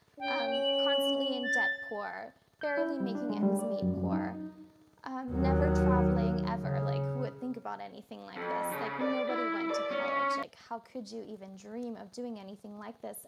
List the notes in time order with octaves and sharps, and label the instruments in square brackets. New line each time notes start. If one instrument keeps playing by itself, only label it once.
[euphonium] C#4 [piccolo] G5
[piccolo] F#7
A6
[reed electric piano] G6
E4
G3
D4
G#3
G3
D5
F#2
F#2
D#4
[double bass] D#2 F#3
C#3
[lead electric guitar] F2
C#3
D5
E4
D5
C#4